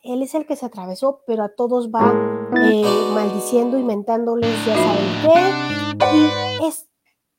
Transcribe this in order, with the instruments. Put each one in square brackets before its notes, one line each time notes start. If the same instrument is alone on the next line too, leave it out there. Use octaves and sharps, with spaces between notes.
[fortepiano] A2 G#3 A#3
[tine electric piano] B3 E4 A6
[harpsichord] G#3 B3 D4 D#4 F#4 D5
[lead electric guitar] A2 D4
[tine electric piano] F3 A#3 [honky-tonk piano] D#4 [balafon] F#4 E5 B5
[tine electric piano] C3 F#5 C6 [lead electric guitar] D4
[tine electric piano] G#2
[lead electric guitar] B4 [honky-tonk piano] C5 D5 F#5